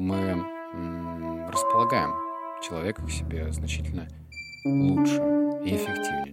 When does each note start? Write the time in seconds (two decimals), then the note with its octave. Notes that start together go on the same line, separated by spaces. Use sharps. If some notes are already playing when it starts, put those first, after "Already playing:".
0.12 E4
1.55 C#5 C6
2.98 D#2 B2
4.32 D7
4.65 C#3
4.96 D4
5.71 G#3
5.86 G5